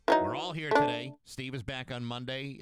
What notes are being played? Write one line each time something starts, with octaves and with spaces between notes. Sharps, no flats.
E3 F#3 D#4
A3 D4